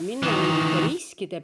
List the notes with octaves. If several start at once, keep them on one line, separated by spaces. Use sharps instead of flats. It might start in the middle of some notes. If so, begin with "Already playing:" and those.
D#3 E3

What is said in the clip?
minna mingite riskide